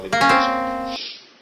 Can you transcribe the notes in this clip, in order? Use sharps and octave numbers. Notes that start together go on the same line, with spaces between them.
A#3
C#4
C4